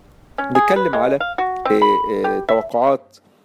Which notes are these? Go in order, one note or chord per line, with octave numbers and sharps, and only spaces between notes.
C#4
G#4
B4
G#3
F5
F#4
C4
B5
G4
E5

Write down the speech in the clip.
بنتكلم على آه، آه، توقعات